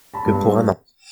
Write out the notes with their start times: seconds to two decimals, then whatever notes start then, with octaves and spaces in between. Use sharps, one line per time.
0.14 A5 B5
0.26 G2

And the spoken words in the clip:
que pour un an.